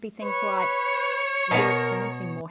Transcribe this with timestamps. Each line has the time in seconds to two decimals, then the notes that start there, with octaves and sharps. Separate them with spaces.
0.23 B4 C#5
1.51 B2 A#4 A#5